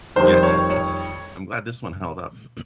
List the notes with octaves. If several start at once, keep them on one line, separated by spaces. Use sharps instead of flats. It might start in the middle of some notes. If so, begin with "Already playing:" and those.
F2 D#3 G3 C5
C#5
C#5